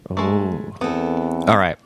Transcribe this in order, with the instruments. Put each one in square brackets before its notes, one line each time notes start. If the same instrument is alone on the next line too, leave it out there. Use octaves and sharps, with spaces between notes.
[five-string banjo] G#3 A3
[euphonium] E2 [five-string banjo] B3 [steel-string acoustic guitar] C4 A4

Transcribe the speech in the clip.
Oh, All right.